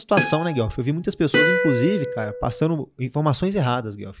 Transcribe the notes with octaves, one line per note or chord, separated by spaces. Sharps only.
G#5
B4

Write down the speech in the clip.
situação, né, Guelph? Eu vi muitas pessoas, inclusive, cara, passando informações erradas, Guelph.